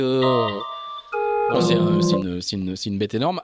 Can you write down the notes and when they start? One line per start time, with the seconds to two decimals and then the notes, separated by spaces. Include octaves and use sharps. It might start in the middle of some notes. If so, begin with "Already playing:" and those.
0.22 D#5 E5 A#5 C6 D6 D#6
0.60 D6
1.13 G#4 A#4 G#5
1.56 E3 F3 G3 F4